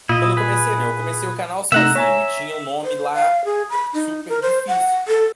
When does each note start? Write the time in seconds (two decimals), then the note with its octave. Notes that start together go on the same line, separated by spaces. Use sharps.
0.09 A#2 E4 F4 D#5 D#6
0.37 G#4 B4
1.72 C3 A3 D#4 E5 F#5 A#5
1.95 C#5 E5 G#5 A#5
2.84 C5
3.14 F5
3.45 G#4
3.70 B5
3.94 D#4
4.29 A#4
4.42 C5
4.68 F#5
5.08 A4